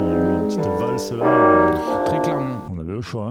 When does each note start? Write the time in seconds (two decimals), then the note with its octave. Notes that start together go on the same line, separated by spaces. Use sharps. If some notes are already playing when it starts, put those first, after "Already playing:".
Already playing: G#2 E3 G3 C4 D#4
0.54 G2 D3 G3
1.20 F#2 D#3 G3 A#3 D#4
1.86 C2 A#2 F3 A#3 D4